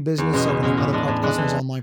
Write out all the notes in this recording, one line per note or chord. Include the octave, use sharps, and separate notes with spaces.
E2
B2 G#3 C#4
E2
B2 G#3 C#4
A2
G#3 D4
A2
G#3 D4
E3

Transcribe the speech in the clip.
business serving auto parts customers online